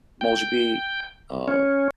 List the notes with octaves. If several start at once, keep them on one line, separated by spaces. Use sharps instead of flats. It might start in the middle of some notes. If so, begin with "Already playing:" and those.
G5
C#4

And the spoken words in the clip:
може би а,